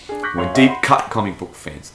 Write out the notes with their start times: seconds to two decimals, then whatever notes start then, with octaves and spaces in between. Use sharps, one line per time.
0.09 D4 G#4
0.23 C#6 D6 F#6 G6 A#6 B6
0.38 F#2 C#5 F5 C6 F7
0.54 F4 G#4 C#5 D#5 E5 F#5
0.67 F#5 B5 C6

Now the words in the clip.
We're deep cut comic book fans.